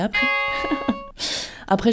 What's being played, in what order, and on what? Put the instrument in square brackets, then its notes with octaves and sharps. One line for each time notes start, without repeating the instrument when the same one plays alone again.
[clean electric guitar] G#4 [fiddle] C#5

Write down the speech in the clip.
après. après,